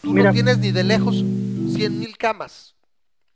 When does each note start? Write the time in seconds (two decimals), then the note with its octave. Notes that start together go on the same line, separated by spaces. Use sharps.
0.04 B2 G3 D4
0.79 E3 G3 B3 F#4 A4
1.56 D3 F#3 B3 E4